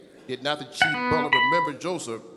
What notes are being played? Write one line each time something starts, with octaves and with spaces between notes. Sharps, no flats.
F#5
B3
B5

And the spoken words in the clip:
did not the chief butler remember Joseph,